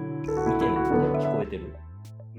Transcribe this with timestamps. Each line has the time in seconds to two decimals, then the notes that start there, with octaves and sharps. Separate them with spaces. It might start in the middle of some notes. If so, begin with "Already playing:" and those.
Already playing: D3 F#3 E4
0.28 A4
0.37 F#4
0.46 E4
0.61 E4
0.76 F#4
0.90 D3 F#3 B3 D4 A4
1.02 B4
1.14 E5
1.25 E5